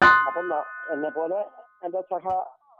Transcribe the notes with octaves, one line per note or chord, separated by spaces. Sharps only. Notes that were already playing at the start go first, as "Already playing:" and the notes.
C6 D#6 F#6 A6